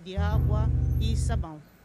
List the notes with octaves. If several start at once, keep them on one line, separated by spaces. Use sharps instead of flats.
E2
A1 D#2 B2 D#3